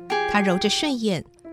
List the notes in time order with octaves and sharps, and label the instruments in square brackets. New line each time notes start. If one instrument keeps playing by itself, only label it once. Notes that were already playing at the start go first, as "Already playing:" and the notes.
[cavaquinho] G4 G#4